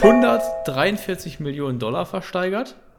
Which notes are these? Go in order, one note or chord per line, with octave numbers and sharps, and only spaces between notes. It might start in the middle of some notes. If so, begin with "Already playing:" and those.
C5 E5 G#5 C#6